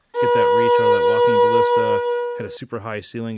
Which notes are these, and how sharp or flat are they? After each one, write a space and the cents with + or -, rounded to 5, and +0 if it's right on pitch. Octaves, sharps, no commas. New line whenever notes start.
B4 -40